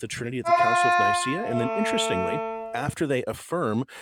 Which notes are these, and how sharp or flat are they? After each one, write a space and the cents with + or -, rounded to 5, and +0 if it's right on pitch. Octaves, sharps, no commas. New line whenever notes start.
F4 +20
A3 +30